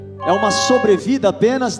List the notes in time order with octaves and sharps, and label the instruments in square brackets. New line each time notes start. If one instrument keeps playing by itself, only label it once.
[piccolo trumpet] C#5 [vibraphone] G5 C6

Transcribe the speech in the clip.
É uma sobrevida apenas?